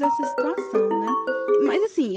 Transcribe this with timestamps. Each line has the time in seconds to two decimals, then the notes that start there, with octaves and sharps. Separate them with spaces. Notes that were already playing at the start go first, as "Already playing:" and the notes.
0.03 A#5
0.23 C#5
0.38 B4
0.58 G4
0.75 A4
0.91 E4
1.07 C#6
1.27 C5
1.48 G#4
1.66 G4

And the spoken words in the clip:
essa situação, né? Mas assim,